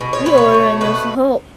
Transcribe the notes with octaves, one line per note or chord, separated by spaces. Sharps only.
B2
C#5
B2 B4
C#5
A3
B2 B4